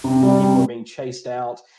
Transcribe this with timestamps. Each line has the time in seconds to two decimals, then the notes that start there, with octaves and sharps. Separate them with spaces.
0.04 C3
0.23 G3
0.42 C3